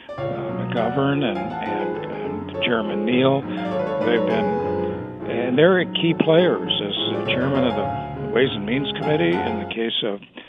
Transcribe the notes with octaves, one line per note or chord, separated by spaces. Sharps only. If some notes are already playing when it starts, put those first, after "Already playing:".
D5
C#2 C#5 F5
B2 F#3
F1 D5 F#5
F2 F3
A1 F5 G#5
F#5 A5
G#2 F3 G#3 F#5 A5
G#4 B4
G#1 A4
G#4
F#2 D3 A4
F2 A4 C#5
F3 G#3
A1
G#2 F#3
F5
D5
G#1 A4 C#5
B4
A4 C#5
G#2 F#3 B4 D5
A4 C#5
F#1 G#4 B4
F#2 D3 F3 G#3
B1
A2 F3 G#3
A1
G#2 F#3
G#1 A4
G#4
G#2 F#3 G#4
A4
A1
A2 F3 G#3
D5
F#1 A4 C#5
B4 D5
F#2 C#3 C#5 F5
F5 G#5
D2
C#3 G#3
D2
C#3 G#3
F#1 F5 G#5
F#2 F3 G#3 F#5 A5
F5 G#5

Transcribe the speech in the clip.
uh, McGovern and, and and Chairman Neal. They've been and they're key players as the chairman of the Ways and Means Committee in the case of